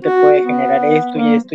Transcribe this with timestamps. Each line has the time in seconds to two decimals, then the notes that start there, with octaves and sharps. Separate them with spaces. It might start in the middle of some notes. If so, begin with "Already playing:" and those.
0.05 F#4
0.40 B3
1.15 A#3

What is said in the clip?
te puede generar esto y esto